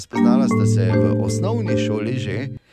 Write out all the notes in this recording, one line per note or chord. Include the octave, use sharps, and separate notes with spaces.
G3 A#3 D4 G4
A2
A3 D4 G4 C5
A2
A3 D4 G4 C5
C3